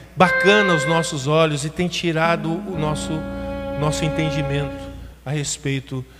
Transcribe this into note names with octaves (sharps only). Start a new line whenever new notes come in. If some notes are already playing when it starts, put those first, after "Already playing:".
C5
G#3
F1 A#1 G3 C#4